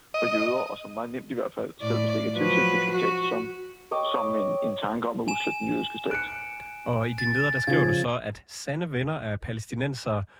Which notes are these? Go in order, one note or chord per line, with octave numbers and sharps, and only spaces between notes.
D#5
A2 D5
F3 F#3 B4
F#4
C#5 D#5 G5 D6
G#5 E7
F#6 C#7 D7
A6
C#3 F3 G#6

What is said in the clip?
for jøder, og som meget nemt i hvert fald, selv hvis det ikke er tilsigtet, kan tages som, som en, en tanke om at udslætte den jødiske stat. Og i din leder, der skriver du så, at sande venner af palæstinenser